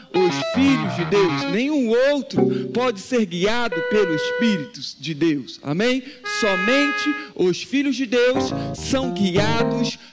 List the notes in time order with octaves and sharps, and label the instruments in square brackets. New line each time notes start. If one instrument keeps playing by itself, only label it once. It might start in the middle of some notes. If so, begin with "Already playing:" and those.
[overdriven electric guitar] G#4
C#3
E5
F#2
D#3
B1
D#2
E3
C#3
C#4
[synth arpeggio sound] C3 G3 A#3 C4 F#4 G4
[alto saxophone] B4
[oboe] G#4
[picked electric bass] F1 G2 G3 C4
A1 C#3
D#2
F3
G2 D3 D#3
D#3 A3 A#3 C4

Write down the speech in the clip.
os filhos de Deus. Nenhum outro pode ser guiado pelo Espírito de Deus. Amém? Somente os filhos de Deus são guiados